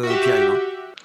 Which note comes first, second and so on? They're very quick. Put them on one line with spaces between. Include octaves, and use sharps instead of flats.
F#4 E5 G4